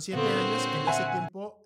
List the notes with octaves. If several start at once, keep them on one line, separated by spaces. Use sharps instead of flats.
A#2 D3 B3 C4 F#4
G#3 C5 C#5
E5 F#5 G#5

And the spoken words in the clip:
7 años. En ese tiempo,